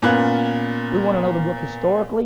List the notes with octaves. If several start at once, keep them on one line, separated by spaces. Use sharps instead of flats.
A#2 B3 C#4 F4 F#6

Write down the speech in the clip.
We want to know the book historically.